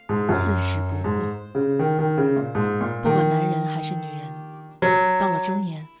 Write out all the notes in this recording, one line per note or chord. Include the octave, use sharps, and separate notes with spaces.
G#2
F#2
G#2
C#3
D#3
D#3
C#3
A#2
G#2
A#2
D#3
F#3